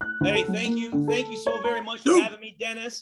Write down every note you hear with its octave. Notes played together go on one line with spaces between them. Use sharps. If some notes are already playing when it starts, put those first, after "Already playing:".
F#6
D2
A4
F#3
A#3
D3
A4
C#5
A#5